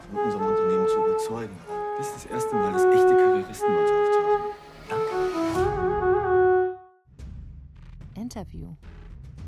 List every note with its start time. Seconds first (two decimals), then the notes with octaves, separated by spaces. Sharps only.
0.15 G#4
0.36 A4
1.66 G#4
2.30 A4
2.51 G#4
2.73 F#4
3.59 G#4
4.89 A4
5.11 F#4
5.32 E4
5.55 F#4
5.65 G#4
5.78 F#4
5.89 G#4
6.01 F#4
6.14 G#4
6.25 F#4